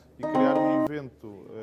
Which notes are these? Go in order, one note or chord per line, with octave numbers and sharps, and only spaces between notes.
D#4
C4
D#4